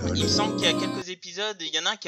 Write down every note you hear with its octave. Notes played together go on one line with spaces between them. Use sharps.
G1 A3 C4
F#3 E4 G#4 C5
G2 B2 E4 C#5
F4 D#5 B5
C4 E4